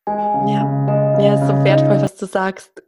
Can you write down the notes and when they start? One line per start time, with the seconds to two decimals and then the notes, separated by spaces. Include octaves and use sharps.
0.07 G#3 G#5
0.34 C#3
0.61 C#3
0.88 G#3 D#5
1.14 C#3
1.41 C#3
1.69 D#4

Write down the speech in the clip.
Ja. Ja, ist so wertvoll, was du sagst.